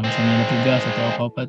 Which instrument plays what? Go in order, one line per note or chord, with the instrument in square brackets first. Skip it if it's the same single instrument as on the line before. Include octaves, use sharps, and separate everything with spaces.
[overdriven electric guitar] G#3 C4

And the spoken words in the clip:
misalnya ada tugas atau apa-apa